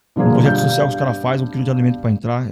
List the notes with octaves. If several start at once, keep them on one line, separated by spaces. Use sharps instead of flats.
B2 D3 F3 A#3 G#4
G2 F5 G6